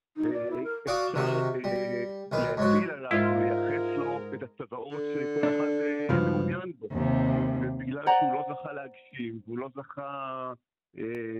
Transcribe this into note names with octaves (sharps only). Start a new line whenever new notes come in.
D#4
D5
E4
A#4
F#4 D5 F5 F#5 D6 D#6
C3 D#3 F#4
G3
B1 D#3 B4
G#2 F#3 F#4
G#2 G#3 E4 F4 A#4
D3
D4
C#2 G2 B2 F3
D#2 C3
C5 D5 F#5 A#5